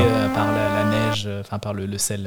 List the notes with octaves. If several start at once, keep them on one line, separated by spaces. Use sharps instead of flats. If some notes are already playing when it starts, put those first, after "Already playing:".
Already playing: C4
D4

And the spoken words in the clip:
euh, par la, la neige, euh, enfin par le, le sel.